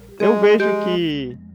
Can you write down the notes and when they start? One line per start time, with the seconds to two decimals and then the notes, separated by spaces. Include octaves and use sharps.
0.20 G#3 G#4
0.60 G#3 G4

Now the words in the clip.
Eu vejo que